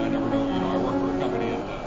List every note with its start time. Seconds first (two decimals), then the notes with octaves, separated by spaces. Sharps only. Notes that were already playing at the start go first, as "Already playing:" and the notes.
Already playing: E3 C#4
0.11 C#4
0.31 C#4
0.51 F#3
0.72 C#4
0.92 C#4
1.13 F#4
1.33 A#3